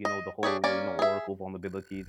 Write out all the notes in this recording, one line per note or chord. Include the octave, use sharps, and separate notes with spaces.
D#5
D4 G4 G#4 C#5
A#3 C#4 D5
G#4 E5